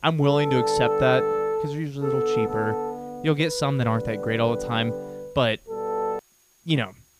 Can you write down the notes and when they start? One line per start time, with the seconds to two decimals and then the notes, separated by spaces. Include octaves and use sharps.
0.18 D3 G3 B3 A4
2.01 D3 B3 A4
2.47 A4
3.39 B4
3.85 D3 G3 B3
5.68 B2 G3 B3 A4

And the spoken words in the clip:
I'm willing to accept that because they're usually a little cheaper. You'll get some that aren't that great all the time, but you know,